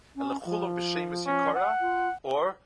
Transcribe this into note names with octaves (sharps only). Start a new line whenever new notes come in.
C#4
F3
C#4
F#5
F4